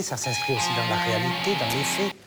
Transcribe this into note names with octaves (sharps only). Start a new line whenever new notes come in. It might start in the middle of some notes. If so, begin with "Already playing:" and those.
E2 G#5
F3
F2 C#4